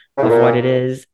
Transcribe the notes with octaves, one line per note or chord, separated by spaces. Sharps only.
C#3
A2
A#2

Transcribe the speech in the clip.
of what it is.